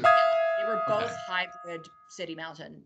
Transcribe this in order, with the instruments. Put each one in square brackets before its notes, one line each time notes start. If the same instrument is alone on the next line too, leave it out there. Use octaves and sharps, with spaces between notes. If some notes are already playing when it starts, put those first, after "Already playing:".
[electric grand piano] E5 F5 D#6 G#6